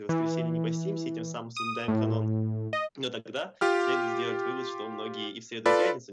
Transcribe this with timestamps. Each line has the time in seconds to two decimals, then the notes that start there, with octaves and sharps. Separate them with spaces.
0.09 E3
1.57 D#6
1.88 A2
2.73 D#5
3.61 F4 G4 F6
5.66 F4 A4 B4 D5 B5